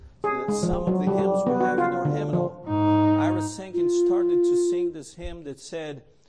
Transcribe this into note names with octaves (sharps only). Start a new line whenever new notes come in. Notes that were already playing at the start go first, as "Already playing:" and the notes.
G#4
G#3
F3
F#3
G3
G3
B3
F#4
F4
D3
F3
G#2 D#4
F4